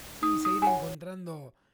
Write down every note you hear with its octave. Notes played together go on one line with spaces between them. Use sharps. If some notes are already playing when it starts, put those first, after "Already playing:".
D#4 D#6
D#6
G#5
F#4 C#5 F#5